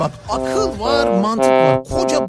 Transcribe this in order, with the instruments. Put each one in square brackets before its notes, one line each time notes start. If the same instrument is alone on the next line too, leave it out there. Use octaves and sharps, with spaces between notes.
[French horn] C3
A#2
C3
C3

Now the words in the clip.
bak akıl var mantık var koca